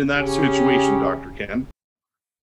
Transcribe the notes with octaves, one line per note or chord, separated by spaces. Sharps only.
C#3 C#4 G4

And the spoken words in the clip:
in that situation, Dr. Ken?